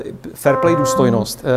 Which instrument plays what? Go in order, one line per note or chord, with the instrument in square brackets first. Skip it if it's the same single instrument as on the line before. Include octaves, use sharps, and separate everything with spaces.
[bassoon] C4
[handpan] B2 C#5 E5
C5
G3